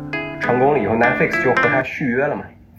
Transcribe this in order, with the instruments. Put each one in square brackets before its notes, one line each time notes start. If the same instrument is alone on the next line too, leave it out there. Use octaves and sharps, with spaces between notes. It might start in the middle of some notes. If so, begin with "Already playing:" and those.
Already playing: [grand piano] D3 C4
[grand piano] E4 [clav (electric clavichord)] G#4
[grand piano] G#3 [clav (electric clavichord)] B3
[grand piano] E4
[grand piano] A3 [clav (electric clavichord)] D4
[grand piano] F3 [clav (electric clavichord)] E4
[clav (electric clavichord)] C4
[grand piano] D3 [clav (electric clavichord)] D4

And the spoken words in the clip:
成功了以后，Netflix 就和他续约了嘛，